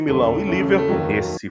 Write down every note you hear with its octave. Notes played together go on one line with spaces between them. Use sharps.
D#2 C#3 F#3 A3
D#2 C#3 A3 C#4
A3
F2 D#3 F#3 A#3